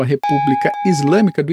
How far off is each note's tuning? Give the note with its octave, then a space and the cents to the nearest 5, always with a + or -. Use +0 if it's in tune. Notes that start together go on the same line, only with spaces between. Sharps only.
G#5 -15
G#5 -20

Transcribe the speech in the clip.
a República Islâmica do